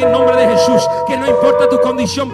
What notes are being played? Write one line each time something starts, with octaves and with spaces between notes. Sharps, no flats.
B4 E5
B4 D5